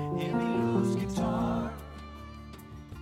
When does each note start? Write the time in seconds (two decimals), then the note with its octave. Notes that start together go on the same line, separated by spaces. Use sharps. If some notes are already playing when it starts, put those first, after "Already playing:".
Already playing: D3
0.11 F3
0.33 A#3
0.54 A#2
0.75 G3
0.96 G3
1.17 A#1
1.38 A#3